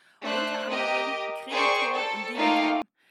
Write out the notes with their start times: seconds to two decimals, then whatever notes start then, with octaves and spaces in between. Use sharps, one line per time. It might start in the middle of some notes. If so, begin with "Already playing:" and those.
0.23 A3 D4 C5 F#6
0.69 G4 A#4 D#5
1.51 G#4 A#4 C5 D5 G5 C#6
1.95 A4
2.35 A3 A#3 D#4 F4 F5 G5